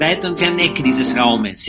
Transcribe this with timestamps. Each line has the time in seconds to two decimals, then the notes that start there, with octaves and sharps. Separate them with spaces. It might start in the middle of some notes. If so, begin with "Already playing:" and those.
Already playing: F3 A3 D4
0.16 G4
0.38 G3
0.60 A#2
0.84 C2
1.06 A#3